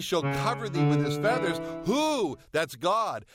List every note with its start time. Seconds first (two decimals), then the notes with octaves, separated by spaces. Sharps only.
0.21 C#3
0.74 D3
1.28 E3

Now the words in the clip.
shall cover thee with his feathers. Who? That's God.